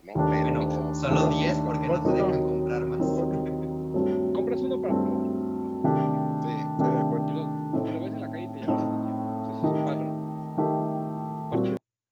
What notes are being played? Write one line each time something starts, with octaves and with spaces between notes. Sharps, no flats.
D#2 D#3 A3 D4
D#2 D#3 A3 D4
D#2 D#3 F#3 C4 D#4
D#2 D#3 F#3 C4 D#4
G2 F#3 A3 C4
G2 F#3 A3 C4
C3 D#3 A3 D4 G4
C3 D#3 A3 D4 G4
A2 A3 C4 D#4
A2 A3 C4 D#4
D#3 A3 D#4 G4
D#3 A3 D#4 G4
A#2 G3 C4 F#4